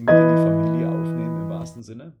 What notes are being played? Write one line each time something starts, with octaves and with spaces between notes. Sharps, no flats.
E3 B4 D#5 G#6